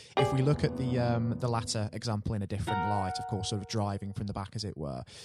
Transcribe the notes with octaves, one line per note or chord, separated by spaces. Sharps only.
F#1 E2 B3 G4 G#4 D5
A#4 F#5 A#5